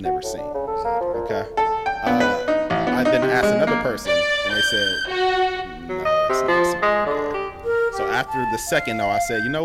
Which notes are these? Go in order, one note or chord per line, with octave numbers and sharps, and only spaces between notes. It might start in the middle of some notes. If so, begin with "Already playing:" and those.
F#4
A2
D4
C#3
A4
A#3
F3
A#2
A3
A4
G5
B3
B4
D#4
A1
B3
D#4
C3
G#3
A#3
D5
G6
F#4
F#3
D#5
C3
F3
G#3
D3
G4
A#4
G4
A5
F5
G6